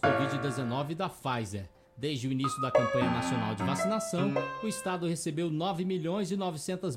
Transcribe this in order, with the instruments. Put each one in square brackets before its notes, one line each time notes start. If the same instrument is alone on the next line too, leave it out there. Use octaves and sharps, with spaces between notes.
[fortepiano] A1 A3 C#5 F5 F#6
[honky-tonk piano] D#6
C#5
F2
F#2
E5
C#3
C5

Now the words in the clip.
Covid-19 da Pfizer. Desde o início da campanha nacional de vacinação, o estado recebeu 9 milhões e 900